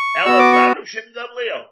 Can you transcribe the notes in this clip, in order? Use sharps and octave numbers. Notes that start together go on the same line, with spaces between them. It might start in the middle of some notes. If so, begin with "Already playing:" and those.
Already playing: C#6
B3 F#4 E6
D6
C#6